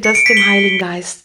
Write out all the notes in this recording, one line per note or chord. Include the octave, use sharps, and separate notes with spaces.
C#7
D7
B6
G7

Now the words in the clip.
das dem Heiligen Geist